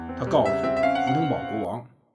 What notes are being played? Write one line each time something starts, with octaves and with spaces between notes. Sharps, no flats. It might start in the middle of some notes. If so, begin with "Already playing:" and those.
Already playing: E2
C4
G3
C#3 E5
C4 E5
E5
C#4 F5
F#5
F#5